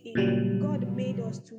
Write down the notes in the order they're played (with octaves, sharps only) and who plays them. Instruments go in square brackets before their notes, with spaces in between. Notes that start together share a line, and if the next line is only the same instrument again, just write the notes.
[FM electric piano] A#2 C#3 F#3 G3